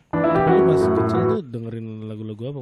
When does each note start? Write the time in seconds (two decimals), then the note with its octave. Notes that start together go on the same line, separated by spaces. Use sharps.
0.13 E3 D4
0.24 E4
0.30 E3
0.35 G4
0.47 F#2 F#4
0.63 F#2
0.81 A2
0.97 A2
1.13 E3 F#4